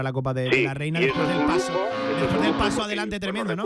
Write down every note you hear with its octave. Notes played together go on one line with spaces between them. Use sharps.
C4 D4 F#4 C6
F#4 C5
A2 C#3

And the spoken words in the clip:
a la Copa de, la Reina después del paso, después del paso adelante tremendo, ¿no?